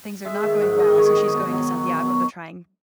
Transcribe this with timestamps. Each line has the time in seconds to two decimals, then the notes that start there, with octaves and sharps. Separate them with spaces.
0.25 G#3 E5
0.43 D#3 E5
0.62 G#2 F#5
0.80 D#3 D#5
0.97 D#3 C#5
1.16 D#3 D#5
1.34 B2
1.52 F#3
1.70 F#3
1.88 B2
2.06 F#3